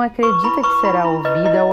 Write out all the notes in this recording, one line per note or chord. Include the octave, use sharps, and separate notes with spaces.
B4 C#6
E4 B5
B4 C#6
E4 B5
E4
B4 D#5
E4 D#5